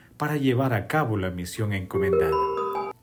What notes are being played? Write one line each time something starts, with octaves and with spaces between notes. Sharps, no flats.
G4
A#4
B5
D#6
G#5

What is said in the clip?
para llevar a cabo la misión encomendada.